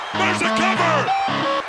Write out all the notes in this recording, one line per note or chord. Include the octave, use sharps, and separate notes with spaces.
G#2
A3
B1
F#5 G5
G#2 C#3
D#4 C#5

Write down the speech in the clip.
There's a cover.